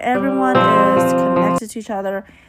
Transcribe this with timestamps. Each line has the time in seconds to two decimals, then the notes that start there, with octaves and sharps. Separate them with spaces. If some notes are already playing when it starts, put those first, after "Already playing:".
0.14 G3
0.55 F3 C4
0.97 F3
1.36 F3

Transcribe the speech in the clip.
Everyone is connected to each other